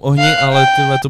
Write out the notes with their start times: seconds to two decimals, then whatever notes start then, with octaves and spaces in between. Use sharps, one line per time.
0.18 F5 F#6
0.53 G5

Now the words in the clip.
ohni, ale ty to